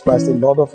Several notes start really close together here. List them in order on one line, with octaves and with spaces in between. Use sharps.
C4 E3 C#4